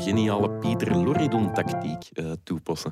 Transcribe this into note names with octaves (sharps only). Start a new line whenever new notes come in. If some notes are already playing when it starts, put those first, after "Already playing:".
Already playing: F3 E5
A2
A2
F3
F3
A2 F5
G5
A2
G5
F3
F5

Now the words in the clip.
geniale Pieter Loridon-tactiek eh, toepassen.